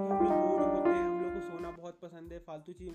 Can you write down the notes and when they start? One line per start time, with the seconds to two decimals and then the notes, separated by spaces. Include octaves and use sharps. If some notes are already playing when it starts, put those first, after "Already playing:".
Already playing: G3
0.11 G4
0.20 F4
0.30 D#4
0.58 D4
0.85 F4